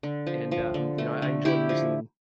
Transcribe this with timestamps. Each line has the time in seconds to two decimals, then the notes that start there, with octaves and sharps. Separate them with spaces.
0.03 D3
0.27 F3
0.51 F3
0.74 D3
0.98 A3
1.22 D3
1.45 D3 E4 G4
1.69 F3